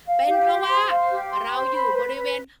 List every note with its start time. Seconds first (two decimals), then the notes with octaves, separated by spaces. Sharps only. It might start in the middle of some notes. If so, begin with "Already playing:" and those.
0.06 F5
0.27 G4
0.48 C6
0.69 C5
0.89 F5
1.11 G4
1.32 C6
1.53 C5
1.73 B5
1.94 B4
2.15 B4